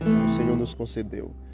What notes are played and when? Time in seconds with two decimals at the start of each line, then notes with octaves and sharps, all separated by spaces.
0.01 E3
0.06 A3
0.10 B3
0.15 C3
0.20 C4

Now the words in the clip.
que o Senhor nos concedeu.